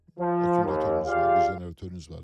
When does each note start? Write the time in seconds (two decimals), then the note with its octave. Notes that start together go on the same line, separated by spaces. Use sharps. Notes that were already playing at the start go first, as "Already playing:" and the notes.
0.19 F3
0.64 D#2
1.06 F4 G4 G#4 D5 F5